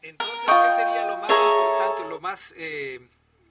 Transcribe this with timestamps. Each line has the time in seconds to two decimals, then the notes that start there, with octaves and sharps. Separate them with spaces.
0.20 A#4
0.48 F4 D#5 G5 C#6
1.29 G#4 A4 C#5 E5 A#5